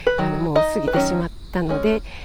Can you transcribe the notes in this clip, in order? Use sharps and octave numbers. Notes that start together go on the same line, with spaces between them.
B4
D#3 F#3
D#4 D#5
B4
D#3 F#3 C#4
G#3 C#4